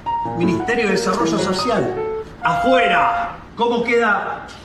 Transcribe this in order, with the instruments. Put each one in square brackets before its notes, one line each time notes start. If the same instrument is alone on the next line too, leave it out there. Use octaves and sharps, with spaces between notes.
[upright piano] A#5
A#2
A2
F#5
A#3
E3
F#3
D#6
F#4
A4
[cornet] F5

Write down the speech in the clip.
Ministerio de Desarrollo Social, afuera. ¿Cómo queda